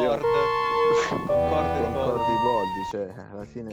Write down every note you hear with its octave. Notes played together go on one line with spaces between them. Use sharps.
A#4 A5 C6 C#6
E2 B3 D5 G5
A#5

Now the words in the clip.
Concord. Concord con Riboldi. Cordi Boldi, cioè, alla fine...